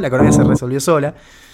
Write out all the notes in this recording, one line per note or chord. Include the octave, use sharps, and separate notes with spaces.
E1 D2 D3